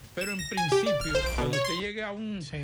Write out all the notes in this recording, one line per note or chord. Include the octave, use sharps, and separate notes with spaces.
E7
A#6
G#5
G4
D5
F6
C5
D7
B2
C#5
C6